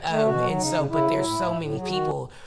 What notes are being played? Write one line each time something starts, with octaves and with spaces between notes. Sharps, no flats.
A3
B2 F#4
F#3
C#3 D#4
C#3
C#3 E4
F#3
A2
A2
A2
F#3
G#4
D#3 F#4